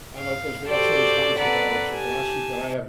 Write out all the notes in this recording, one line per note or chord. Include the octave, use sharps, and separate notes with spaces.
F5
F#4 G4 A4 C5 D5
C4 A4 B4 D5 F#5 A#5
G4 G#5 A5